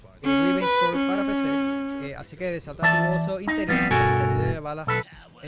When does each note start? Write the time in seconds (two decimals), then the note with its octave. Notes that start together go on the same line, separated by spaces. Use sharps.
0.25 C#4
0.64 B4
0.96 C#4
2.82 E3 D5 E5 A5
3.47 D#4
3.68 F3 G3 B3 C4
3.91 G2 B2 F#4 A4 A#4 G#5
4.87 B1 A4 B4